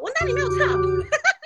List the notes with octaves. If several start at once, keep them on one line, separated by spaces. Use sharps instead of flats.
E2 C#3 F#4 G4 D6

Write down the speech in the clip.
我哪里没有错？”